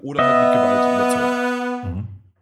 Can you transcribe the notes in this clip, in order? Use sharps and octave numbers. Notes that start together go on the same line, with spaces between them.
B3 D#5 E5